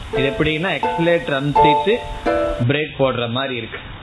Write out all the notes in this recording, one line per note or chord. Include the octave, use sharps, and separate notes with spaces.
A4 C5 E5
B4 F5 A5
A4 D5 F5 A5
E4 B4 D5 F5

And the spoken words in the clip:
இது எப்படின்னா எக்ஸலேட்டர் அமுத்திட்டு பிரேக் போடுற மாதிரி இருக்கு.